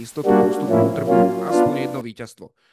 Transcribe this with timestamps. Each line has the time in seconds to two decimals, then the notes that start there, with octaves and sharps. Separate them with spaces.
0.26 G3 A#3 D4 F#4
0.67 A2 F3 A#3 C#4 E4
1.08 F#3 A#3 C#4 F4
1.48 B3 D4 F4